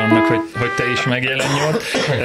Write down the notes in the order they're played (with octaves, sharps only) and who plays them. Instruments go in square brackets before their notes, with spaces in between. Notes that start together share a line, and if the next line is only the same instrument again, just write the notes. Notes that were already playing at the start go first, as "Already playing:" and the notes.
Already playing: [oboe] G#4
[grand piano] E4
[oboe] G4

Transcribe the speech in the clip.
annak, hogy, hogy te is megjelenj ott.